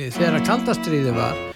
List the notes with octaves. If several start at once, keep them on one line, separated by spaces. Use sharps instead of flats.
F#3 A#3 E4
E4
F2 C#5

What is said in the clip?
Þegar kaldastriði var,